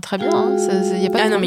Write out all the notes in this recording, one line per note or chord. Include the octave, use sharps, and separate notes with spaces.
G#3 F4 F#4 G#4 F5 G5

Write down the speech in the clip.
très bien. Hein. Ça, y a pas ah non, mais